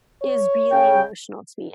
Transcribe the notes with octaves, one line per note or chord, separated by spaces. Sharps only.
C#5
C#3 G5